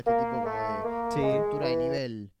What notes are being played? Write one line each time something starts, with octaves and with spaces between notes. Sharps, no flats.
A#3
A3
A#3
G#3
E3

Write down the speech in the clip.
este tipo como de Sí, estructura de nivel.